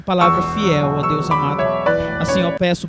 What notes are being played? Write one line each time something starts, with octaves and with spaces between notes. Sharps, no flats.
E2 C#6 E6
E1
F#3
B2
E2 C#6 E6
E1
B5 D6
F#3
C#5 E5
B2
E3 B4 D5
A2
C#4 C#5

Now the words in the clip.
palavra fiel, ó Deus amado. Assim eu peço,